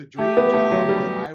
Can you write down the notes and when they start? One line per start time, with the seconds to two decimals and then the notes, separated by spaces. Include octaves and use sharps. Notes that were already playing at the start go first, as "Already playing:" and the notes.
0.18 A3 G4
0.37 B3
0.54 A3
0.71 F#3
0.89 G3